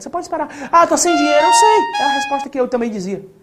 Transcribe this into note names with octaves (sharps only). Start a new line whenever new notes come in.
F5
A#5
G#5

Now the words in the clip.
Você pode esperar. Ah, tá sem dinheiro, eu sei. É a resposta que eu também dizia.